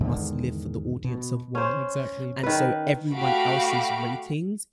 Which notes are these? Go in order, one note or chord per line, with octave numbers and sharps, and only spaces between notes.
E2 G#2 D3 D#3
B2
C#4 C5
D#3 B4
A3 F#4 G4 F5 B5 D7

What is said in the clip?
must live for the audience of one. Exactly. And so everyone else's ratings,